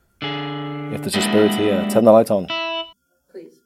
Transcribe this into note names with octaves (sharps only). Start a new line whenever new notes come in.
D3 G#4
G3 G#3 A#3 D4 E4 F#4
E4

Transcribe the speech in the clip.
if there's a spirit here, turn the light on, Please.